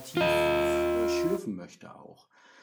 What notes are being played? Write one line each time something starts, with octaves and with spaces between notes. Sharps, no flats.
F4 D#5